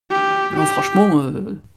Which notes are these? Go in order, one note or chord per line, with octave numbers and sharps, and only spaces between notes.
G4
G4